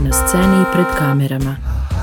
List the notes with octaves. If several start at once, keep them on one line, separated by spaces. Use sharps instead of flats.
C4 A#4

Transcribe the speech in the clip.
na sceni i pred kamerama.